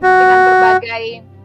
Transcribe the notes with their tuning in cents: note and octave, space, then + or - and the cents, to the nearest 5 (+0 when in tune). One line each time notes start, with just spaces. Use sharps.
F#4 +5